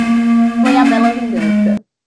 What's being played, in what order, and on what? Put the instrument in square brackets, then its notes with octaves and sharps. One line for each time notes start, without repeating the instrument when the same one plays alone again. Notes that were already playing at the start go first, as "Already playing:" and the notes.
Already playing: [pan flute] A#3
C#4
A#3
A#3
A#3
G#3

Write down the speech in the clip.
foi a Bela Vingança.